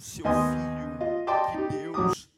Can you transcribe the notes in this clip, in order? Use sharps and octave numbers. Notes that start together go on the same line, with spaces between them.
D#2 B3 D#5 G#5 C6 D#6
F4 D#5
D5 D#5 G5 A5 C6 D6
D#4 G4
A#1 F#3 F#4 D6 D#6